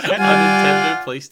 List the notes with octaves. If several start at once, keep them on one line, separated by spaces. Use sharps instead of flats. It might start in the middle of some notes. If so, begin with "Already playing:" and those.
G3 F4 D5 F#5 G#5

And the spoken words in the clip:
a Nintendo PlayStation.